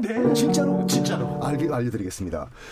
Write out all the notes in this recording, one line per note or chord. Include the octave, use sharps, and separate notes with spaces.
B3
D3 A#3
F#3
F#3
D3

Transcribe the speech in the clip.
네. 진짜로? 진짜로. 알, 알려드리겠습니다.